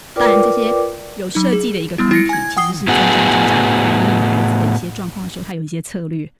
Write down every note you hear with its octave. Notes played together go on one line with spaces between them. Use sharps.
F4 A#4 B4 D5 G5 D6
F#3 D#4
G#4
G3 B3 E4
E4 A#6 C#7
G#5 G#6
F#5 G5 D#6 C7 G7
A2 B3 F#4 G#4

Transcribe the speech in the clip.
当然，这些。有设计的一个团体，其实是增加家长在引领孩子的一些状况的时候，他有一些策略。